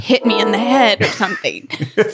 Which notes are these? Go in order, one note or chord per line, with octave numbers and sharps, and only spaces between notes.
D4 E4 F#4 A4 A#4 C5
F#3 C#4